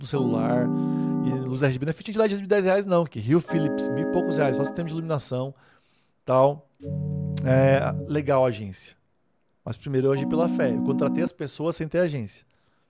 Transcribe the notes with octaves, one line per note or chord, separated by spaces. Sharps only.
D#3 F#3 B3 D4 G4
G#3 C4 D#4 G#4 C#5
F#2 D3 F#3
F#3 B3 D#4